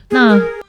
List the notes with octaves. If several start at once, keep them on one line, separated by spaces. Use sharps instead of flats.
G#4
A#4